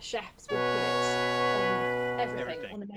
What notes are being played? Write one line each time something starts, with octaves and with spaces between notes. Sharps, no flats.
B2 C#4 F#4 B4 C#5